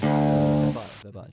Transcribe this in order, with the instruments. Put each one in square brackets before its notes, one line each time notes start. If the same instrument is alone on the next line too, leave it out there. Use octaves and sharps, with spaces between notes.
[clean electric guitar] D2